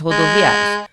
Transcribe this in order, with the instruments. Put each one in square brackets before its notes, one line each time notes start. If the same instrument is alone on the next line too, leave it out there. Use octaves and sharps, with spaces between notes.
[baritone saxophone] G#3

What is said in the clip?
rodoviários